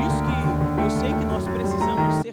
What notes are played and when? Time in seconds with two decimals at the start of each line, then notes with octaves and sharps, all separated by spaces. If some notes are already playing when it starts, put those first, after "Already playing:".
Already playing: D2 A#3 G5
0.10 D3
0.27 D#2
0.44 D3
0.61 D3
0.78 A3 G5
0.95 D#2
1.12 A3
1.29 F#2
1.46 F#2
1.63 G3
1.71 C6
1.80 A3 A#5
1.97 D#3 A#5